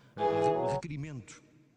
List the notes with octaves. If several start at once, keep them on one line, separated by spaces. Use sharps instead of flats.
E3 G#4
F#3